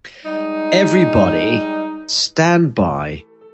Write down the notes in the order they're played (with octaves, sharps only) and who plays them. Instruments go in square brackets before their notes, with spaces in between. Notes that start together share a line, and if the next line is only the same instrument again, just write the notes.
[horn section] G3 G#3 D#4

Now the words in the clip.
Everybody, stand by